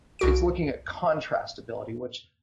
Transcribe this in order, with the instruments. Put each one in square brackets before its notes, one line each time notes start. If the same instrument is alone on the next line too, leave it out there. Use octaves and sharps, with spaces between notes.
[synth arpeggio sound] C2 F#4 D7